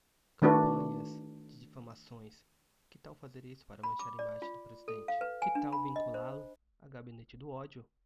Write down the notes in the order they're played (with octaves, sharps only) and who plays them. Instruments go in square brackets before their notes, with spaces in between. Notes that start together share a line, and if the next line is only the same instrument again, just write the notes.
[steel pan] D#3 A3 D4 F#4 B4
[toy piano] B5
D6
D5
F4
A4
F5
B4
G#5
D4
B5
D#5
C5